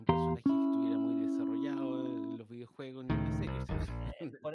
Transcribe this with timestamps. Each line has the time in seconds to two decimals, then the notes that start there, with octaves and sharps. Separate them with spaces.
0.09 E2 G4 F5 A#5 C6
0.46 C#4 E4
3.10 C#2 A2 D#3
3.47 C2
3.69 D1 G1 D#2
3.88 A#1